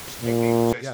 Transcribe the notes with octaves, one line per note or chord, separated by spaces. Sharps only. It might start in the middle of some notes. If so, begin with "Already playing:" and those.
A#2